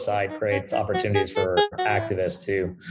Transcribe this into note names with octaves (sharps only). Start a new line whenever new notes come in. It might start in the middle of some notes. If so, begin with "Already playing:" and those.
B3
D#4
C#4
E4
F#4
G#4
A4
G#4
F#4
F#4
E4